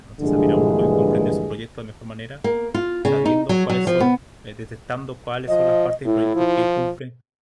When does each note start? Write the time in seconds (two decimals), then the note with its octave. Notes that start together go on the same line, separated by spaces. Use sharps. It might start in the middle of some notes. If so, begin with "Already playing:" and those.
0.20 A#1 G2 D3 E3 G#3 G#4
2.44 A#3
2.74 F4
3.05 C#3
3.25 D#4
3.49 F#3
3.69 F#3
3.87 F3
4.00 B3
5.48 F3 D#5
6.05 A2 E4
6.36 F3